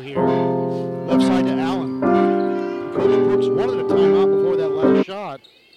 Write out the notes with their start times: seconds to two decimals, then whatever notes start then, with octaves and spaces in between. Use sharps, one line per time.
0.15 C3 F3 G#3
1.09 C3 G3 C4
2.02 G3 D4 F4
2.95 B2 G#3 D4 G4
3.89 D#3 G3 D4 G4
4.82 D3 G3 C4 D#4